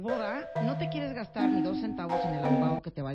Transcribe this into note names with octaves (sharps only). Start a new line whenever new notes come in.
C5 D5 E5
D#3 E5 F5
C4 D#4 F#5
B4 C5 F5 F#5 G#5 A#5
D3 B3 C4 B4 D#5 G5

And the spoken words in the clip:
boda, no te quieres gastar ni dos centavos en el abogado que te va a